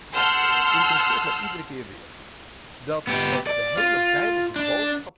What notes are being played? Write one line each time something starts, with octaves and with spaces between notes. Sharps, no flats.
F#5 A5 C6 E6 F6 G6
B3 G4
D5
F4
D4